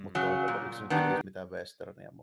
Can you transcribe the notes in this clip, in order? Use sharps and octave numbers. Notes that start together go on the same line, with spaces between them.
C#3 F#3
A#2
D#3 B3 D4 G4